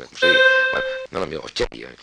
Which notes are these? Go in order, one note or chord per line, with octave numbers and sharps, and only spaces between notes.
C5